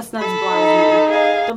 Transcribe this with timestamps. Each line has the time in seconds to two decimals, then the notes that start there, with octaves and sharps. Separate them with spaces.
0.17 A4 B5
0.54 D#4
1.10 G#4 F5